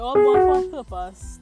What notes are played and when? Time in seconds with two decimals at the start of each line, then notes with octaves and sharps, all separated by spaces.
0.15 G#4
0.34 F#4